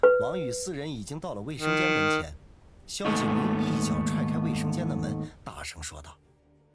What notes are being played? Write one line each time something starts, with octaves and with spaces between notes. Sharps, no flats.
B4
D#3
D#2 G#2 A3 B3